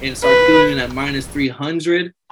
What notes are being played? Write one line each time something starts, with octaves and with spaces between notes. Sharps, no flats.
B4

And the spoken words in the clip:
and Tsarukyan at minus 300.